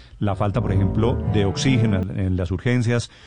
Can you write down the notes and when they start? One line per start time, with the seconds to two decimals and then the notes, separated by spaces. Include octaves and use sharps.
0.21 F#2
0.53 A1
0.94 D#2 A2
1.22 D3 E3
1.61 G1 A3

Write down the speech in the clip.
La falta, por ejemplo, de oxígeno en las urgencias